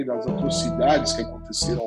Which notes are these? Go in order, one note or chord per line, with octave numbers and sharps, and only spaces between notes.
A3
D2 E3 F#3 G3
E1 E3 E4
C2 D3 E3